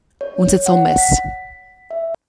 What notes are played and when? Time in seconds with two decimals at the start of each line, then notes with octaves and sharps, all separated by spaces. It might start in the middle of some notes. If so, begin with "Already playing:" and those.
0.21 C#5
0.66 F#5
0.98 B6
1.91 E5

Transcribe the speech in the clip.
Ons dit sal mis.